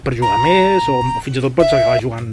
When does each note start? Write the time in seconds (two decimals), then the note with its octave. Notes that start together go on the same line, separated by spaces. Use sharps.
0.22 A#5
1.60 E5